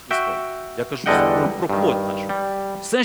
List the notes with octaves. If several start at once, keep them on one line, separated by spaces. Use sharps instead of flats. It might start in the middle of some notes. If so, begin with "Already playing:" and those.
F#4 E5 G5
E2 D3 G3 D#5 F#5 G5
G2 D#3
G3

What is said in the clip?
Христом, я кажу про, про плоть нашу. Все,